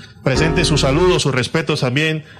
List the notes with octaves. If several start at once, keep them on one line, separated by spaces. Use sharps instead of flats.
D1 C#3 E3 F#3 A#3
F#4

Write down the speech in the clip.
presente sus saludos, sus respetos también